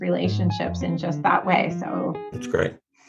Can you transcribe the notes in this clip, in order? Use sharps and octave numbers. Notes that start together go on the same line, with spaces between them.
G#2
G#5
F2
C4
D3
F4
G3
F3
D#4
G#4
B3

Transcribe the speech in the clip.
relationships in just that way. So that's great.